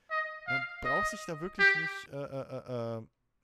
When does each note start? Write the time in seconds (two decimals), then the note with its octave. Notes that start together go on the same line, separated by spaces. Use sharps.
0.11 D#5
0.48 F5
0.85 D#5
1.59 G4